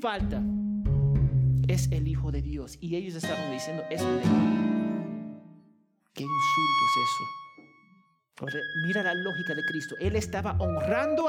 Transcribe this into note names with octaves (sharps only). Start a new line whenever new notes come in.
G#3
C#3
C2
C4 D#5
B3 F#4 C#5 F#5
E3 G3 A3 D4 D#4
C#6
G#6
F2
D#5